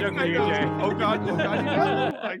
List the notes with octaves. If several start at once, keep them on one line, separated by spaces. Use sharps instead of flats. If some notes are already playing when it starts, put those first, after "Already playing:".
Already playing: G2 E3
G2
G2 G#4
D#3
G2
G#2
E3
G#2
D#3 G4